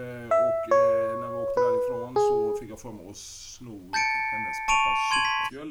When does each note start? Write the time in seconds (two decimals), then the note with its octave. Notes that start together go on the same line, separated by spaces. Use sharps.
0.31 E5
0.71 C#5
1.57 B4
2.16 G#4
3.93 A5 G6 A6 C#7 D7
4.68 A5 C#6 D7 D#7 F7
5.11 C6 G#6 D#7 F#7
5.25 B6